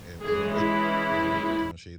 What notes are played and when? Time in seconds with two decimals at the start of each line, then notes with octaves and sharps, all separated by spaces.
0.21 E3 G#3 C#4 G#4
0.53 E4